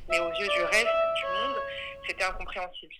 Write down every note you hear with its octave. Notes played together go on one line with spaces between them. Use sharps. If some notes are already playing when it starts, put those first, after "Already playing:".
E5
D5
E5
C#5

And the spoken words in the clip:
mais aux yeux du reste du monde, c'était incompréhensible.